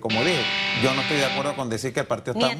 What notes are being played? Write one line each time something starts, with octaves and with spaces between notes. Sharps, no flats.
G3 F#4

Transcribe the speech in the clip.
como dije, yo no estoy de acuerdo con decir que el partido Ni está a